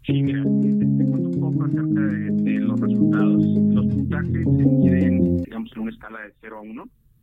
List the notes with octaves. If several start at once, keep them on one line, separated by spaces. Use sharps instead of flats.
C#3
C#3
G#3
G#3
C#3
C4
F3
C#3
D#3
D#3
G#2
D#3
G#3
C4
A#2
G#3
D#3
G#3
G#1
G#3
F1
F1
F3
F1
C#3
C4
F#2
C4
F2